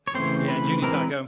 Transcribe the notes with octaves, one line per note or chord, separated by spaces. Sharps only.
C#5
C#3 E3 A3 C4 C5
B4
E3 G#3 C4 A#4
B4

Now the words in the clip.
Yeah, Judy's not going